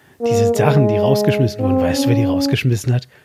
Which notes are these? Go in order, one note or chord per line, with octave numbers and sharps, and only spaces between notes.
A#3
G#3
C4
C#4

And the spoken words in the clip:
diese Sachen, die rausgeschmissen wurden, weißt du, wer die rausgeschmissen hat?